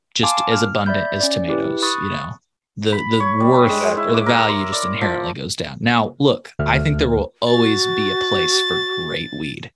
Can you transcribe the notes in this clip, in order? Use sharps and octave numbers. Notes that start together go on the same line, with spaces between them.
F5 G#5 A5 C6 D6
F6
D5 E5 B5 G6
C#4 D5
E4 G4 B4
B5 C#6 D#6 F#6 A6
B5
C#5
G3
G#3
E4
D6
A#4
C6
D5
F3
D2 A3 F6
F#4 A6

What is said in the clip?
just as abundant as tomatoes, you know, the the worth exactly. or the value just inherently goes down. Now, look, I think there will always be a place for great weed.